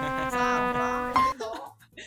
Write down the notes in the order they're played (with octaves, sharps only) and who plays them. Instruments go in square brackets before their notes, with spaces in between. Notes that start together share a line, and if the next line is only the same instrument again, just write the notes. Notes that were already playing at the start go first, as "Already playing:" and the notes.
Already playing: [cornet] C4
B3
B3
[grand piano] C6